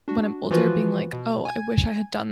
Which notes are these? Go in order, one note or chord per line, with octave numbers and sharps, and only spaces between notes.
D4 F#4
E3 F3 F4 F#4 B4
B2
G#5 G#6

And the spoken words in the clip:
when I'm older, being like, oh, I wish I had done